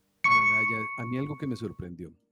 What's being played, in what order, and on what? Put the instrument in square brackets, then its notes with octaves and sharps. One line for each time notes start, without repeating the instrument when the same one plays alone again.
[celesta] C#6 C#7